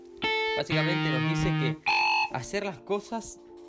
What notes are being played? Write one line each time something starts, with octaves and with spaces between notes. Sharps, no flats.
A4
D#3
G#5 A5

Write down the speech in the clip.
Básicamente nos dice que hacer las cosas